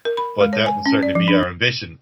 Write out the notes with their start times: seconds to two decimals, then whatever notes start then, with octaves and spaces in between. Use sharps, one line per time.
0.05 A#4
0.17 B5
0.41 G#3
0.53 C#5
0.66 G#5
0.86 C#4
1.03 D5
1.15 F3
1.28 D4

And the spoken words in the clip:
but that would certainly be our ambition.